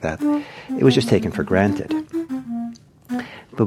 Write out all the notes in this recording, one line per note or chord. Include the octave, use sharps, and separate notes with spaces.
D4
C4
B3
A#3
A3
G#3
A3
D4
D#4
E4
C4
A#3
B3